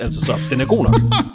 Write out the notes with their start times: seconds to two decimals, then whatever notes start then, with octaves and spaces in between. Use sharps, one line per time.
0.07 D#3
0.62 A2
0.87 A#2